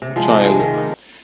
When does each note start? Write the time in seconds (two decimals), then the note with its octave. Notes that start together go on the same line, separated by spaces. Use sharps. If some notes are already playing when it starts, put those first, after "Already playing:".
0.02 C3
0.16 F3 G#3
0.30 C3
0.45 F3 G#3
0.59 D#3
0.74 A#3 D#4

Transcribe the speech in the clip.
child